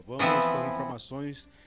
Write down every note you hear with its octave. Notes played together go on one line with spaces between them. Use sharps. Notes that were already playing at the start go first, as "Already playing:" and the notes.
E3 F3 B3 C4 E4